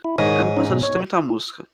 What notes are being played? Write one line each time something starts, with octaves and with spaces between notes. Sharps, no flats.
E4
G#2 D#3 C#5 D#6
C#4 D#4
B2
C#5